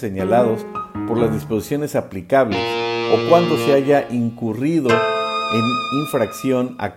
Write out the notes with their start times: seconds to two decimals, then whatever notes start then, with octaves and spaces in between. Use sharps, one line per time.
0.19 F#3
0.37 G#3
0.75 D#6
0.95 G#2
1.18 D2
2.52 F4 A#4
4.89 A3 C5 D#6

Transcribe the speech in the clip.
señalados por las disposiciones aplicables o cuando se haya incurrido en infracción a